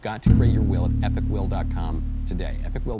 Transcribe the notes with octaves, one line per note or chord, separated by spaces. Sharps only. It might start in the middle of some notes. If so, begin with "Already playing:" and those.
D1 A#3